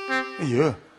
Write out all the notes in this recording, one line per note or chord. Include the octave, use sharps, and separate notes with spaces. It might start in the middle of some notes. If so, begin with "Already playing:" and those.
Already playing: G4
C4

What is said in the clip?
哎呦，